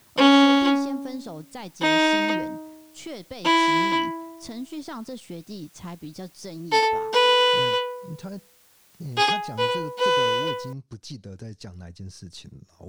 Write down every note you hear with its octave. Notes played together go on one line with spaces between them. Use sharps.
C#4
D#4
E4
A4
B4
G#4
B4
B4